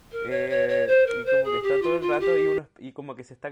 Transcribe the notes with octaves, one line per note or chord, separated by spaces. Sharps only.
A#4
C#5
C#5
C#5
C5
A#4
C5
G#4
G4
F4
F4
G4